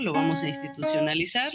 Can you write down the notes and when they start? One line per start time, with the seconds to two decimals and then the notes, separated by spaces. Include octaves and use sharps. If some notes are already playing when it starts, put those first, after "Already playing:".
0.14 C#4
0.82 D#4